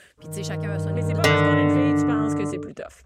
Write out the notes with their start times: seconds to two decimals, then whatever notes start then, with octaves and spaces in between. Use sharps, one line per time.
0.22 G2 D#3
1.24 D3